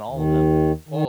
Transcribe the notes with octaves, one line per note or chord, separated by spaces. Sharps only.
D#2 D#3
D#3